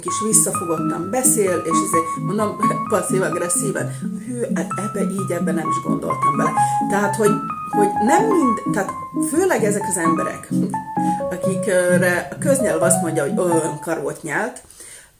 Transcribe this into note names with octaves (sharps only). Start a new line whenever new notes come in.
G#2 C#6
E3 A3 D#4
G#2 D#6
E3 A3 D#4 E6
G#2
E3 A3 D#4
G#2 D#6
E3 A3 D#4 C#6
G#2 C#6
D#3 A3 C4
G#2 C6
D#3 A3 C4 C#6
G#2 D#6
D#3 A3 C4
G#2 D#6
D#3 A3 C4
C3
F#3 A3
C3
F#3 A3
C3 E6
F#3 A3
C3 D#6
F#3
A3
C3 C#6
E3 A3 C#4
C3 C6
C#6
E3 A3 C#4 D#6
C6
C3 G#5
E3 A3 C#4
C3 A5
E3 A3 C#4 E6
F#2 D#6
E3 C4 D#4 G#5
F#2 G#5
G#5
E3 C4 D#4 A5
C6
F#2 C#6
E3 C4 D#4
F#2 C6
E3 C4 D#4
F#2
C#3 F#3 C4 D#4
F#2 A5
C#3 F#3 C4 D#4 C#6
D#6
F#2
C#3 F#3 C4 D#4
F#2 A5
C#3 F#3 C4 D#4 G#5
E2 C#5
C3 D#3 F#3 C#5
E2
C3 D#3 F#3
E2
C3 D#3 F#3
E2 D#5
C#5
C3 D#3 F#3 E5
F#5
C#3
F#3 A3
C#3 A5